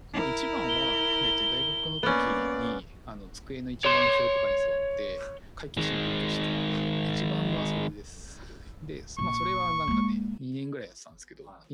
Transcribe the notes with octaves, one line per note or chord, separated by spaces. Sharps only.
E4 A#4
G7
A#3 B3 C#4 D5
C#5 C6
D#3 G#3
A#1 C#6
G#3 A#3